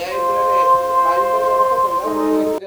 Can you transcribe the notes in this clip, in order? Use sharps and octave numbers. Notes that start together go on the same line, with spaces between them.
F4 C5 C6
G#3 D#4 A4